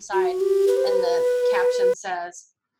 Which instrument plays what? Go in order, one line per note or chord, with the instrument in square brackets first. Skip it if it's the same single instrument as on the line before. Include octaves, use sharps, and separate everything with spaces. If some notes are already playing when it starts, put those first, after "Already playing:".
[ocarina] F#4
G4
B4
C5
B4